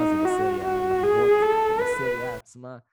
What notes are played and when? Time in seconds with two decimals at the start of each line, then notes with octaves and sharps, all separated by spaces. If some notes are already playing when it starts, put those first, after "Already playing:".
Already playing: D#4
0.25 F#4
0.64 F#4
1.03 G#4
1.42 A4
1.81 B4